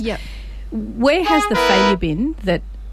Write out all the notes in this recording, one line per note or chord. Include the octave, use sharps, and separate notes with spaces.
G#4
B3 E4 A#4 B4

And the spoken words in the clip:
Yeah. Where has the failure been that